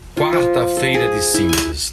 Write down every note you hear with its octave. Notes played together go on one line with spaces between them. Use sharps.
F4
F3
A4
G#4
E4
G#5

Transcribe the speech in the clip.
Quarta-feira de cinzas,